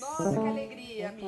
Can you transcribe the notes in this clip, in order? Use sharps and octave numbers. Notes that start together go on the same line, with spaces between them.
E3
G3
C#3
A3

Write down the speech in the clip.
Nossa, que alegria, um amigo.